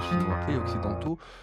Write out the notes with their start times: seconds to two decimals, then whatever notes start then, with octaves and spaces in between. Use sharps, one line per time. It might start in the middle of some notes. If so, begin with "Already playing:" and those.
Already playing: F2 D#6
0.11 F3
0.30 F2
0.48 A#2
0.66 A#2
0.83 A#1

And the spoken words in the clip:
chinois et occidentaux